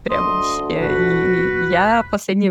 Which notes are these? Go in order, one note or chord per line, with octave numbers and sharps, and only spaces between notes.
D2 D#5 C6
E1 F#4 B4